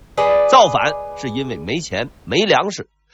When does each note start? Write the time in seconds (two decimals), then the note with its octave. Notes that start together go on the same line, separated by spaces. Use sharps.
0.18 G#4 B4 D5 D#5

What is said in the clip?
造反是因为没钱没粮食，